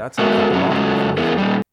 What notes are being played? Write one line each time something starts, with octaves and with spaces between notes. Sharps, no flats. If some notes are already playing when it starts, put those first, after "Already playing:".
G#3 B3 F#4 A4 A#4 E5
C3 F#3 C#4
C#3 F#3 G#3 A3 C#4
E3 B3 E4 G#4 A#4
A#2 G3